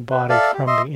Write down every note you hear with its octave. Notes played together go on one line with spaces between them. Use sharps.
B4
A4 D5 E5 F5
G4
D#5 E5 C6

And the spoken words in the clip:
body from the